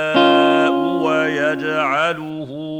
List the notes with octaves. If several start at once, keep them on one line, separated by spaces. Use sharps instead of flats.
C#4 F4